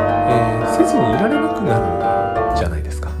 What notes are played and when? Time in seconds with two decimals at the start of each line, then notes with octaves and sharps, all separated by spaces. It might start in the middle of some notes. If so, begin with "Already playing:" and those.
Already playing: A#2 F3 A3 D#4 F4 D#5
0.09 G5
0.26 A#2 A3
0.61 A#2 A3 F5
0.78 D#5
0.95 A2 A3 A#5
1.13 G5
1.31 A2 A3 F5
1.66 A#2 G3
2.00 A#2 G3 F5
2.35 A2 F3 A3 D5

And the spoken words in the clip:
えー、せずにいられなくなるじゃないですか。